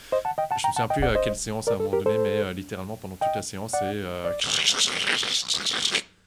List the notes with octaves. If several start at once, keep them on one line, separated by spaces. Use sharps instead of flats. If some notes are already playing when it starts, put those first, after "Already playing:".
C5 D#5
F#5 A5
D#5 G5
F#5 A5
G5 A#5
F#5 A5
D#5 G5
D5 F#5
C5 D#5
A#4 D5
A4
G4 A#4
A4 C5
D#5 G5
D5 F#5
D5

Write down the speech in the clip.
Je me souviens plus à quelle séance à un moment donné, mais euh, littéralement pendant toute la séance, c'est. euh,